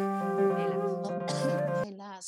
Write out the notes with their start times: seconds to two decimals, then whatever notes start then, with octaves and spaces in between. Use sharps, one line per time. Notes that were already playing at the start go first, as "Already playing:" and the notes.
Already playing: G3 G4
0.20 F3
0.38 G3
0.50 F3
1.09 F3
1.20 F3
1.28 D3
1.39 C5
1.48 F3
1.59 D5
1.68 F3 C5